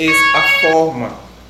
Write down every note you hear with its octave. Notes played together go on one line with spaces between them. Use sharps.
C#5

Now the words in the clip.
esse, a forma